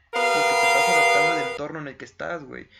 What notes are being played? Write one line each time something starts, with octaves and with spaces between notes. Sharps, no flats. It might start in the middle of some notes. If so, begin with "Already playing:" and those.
B3 G4 A#4 F5